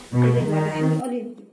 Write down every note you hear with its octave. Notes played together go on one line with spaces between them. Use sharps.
B2
D#3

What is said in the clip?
त्यसले गर्दाखेरि अलिक